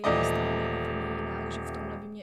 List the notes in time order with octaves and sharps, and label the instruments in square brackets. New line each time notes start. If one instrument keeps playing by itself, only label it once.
[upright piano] D#1 E3 A3 D5 D#5